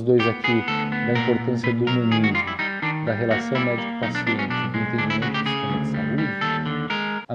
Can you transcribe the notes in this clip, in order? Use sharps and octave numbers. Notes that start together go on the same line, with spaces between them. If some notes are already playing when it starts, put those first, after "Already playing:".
B3 G4
B3 G#4
D2 A4
B3
A#2 A#4
A#2
A#2 B4
F#3 A#4
D#3 G#4
F#4
G3 F4
E4
G3 D#4
D#3 D4
G3
A#3 F#4
G3 E4
A#3
B1 D#4
D4
B2 D4
C#4
B1 D4
G#3
D2 D4
E4
C#3 F#4
G4
C#3 G#4
D2
G3
G3
D#2 A4
D3
G#3 A#4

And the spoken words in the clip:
dois aqui, da importância do humanismo, da relação médico-paciente, do entendimento do sistema de saúde, a